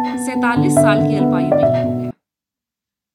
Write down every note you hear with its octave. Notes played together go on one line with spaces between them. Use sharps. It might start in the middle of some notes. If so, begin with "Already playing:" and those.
Already playing: B3 A5
B3
B3
D3
D3 E5
D3
B3
B3
D5
B2 E5
B2